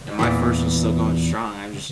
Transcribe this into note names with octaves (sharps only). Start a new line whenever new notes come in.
E2 A#2 E3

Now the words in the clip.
And my first one's still going strong. I'm just.